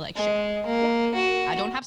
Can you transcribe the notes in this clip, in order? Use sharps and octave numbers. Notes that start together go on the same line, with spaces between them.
G#3
A#3
F#4